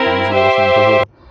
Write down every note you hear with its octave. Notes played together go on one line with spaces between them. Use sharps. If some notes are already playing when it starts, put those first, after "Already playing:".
Already playing: C4 E4 A#4
G4 C5 E5